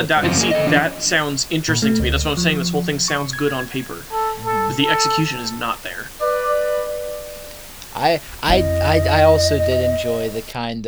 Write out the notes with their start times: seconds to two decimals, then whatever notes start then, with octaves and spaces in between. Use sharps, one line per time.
0.23 F#2 C#3 F3 C4 F4
0.38 A#3 G#4
0.51 A4 D#5
0.66 E3 F3 C#4 D4
1.69 A#2
1.82 A3
2.00 D2
2.37 F3
3.08 C#6
3.33 G#6
4.12 A4
4.44 A4
4.81 A4
6.21 B4 D5
8.48 F2 E4 D#5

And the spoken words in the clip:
put them on that see play. that sounds interesting to me. That's what I'm saying. This whole thing sounds good on paper, Mhm. but the execution is not there. I, I I I also did enjoy the kind